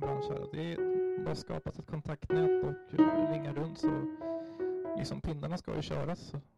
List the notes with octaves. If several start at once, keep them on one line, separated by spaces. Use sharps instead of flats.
G#4
F#4
F#4
D#4
E4
D#4
E4
F#4
E4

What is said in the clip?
bransch här. Det är bara skapas ett kontaktnät och ringa runt så liksom pinnarna ska ju köras.